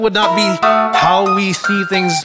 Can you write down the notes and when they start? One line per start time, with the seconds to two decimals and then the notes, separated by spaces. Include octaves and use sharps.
0.22 E4 A#4
0.63 A3 F#4 D#6 F6
0.93 F5 F#5 A5 C#6
1.26 D#6
1.64 F6 G6
1.93 G5